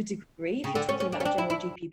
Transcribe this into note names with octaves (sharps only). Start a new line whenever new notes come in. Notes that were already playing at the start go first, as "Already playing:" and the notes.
C#3
D3
C#4
C#4
D4
C#4
D4
E4
E4